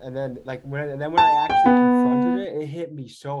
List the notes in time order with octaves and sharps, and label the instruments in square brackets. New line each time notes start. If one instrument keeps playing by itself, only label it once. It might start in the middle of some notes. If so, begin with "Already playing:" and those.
[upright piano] A5
G5
B3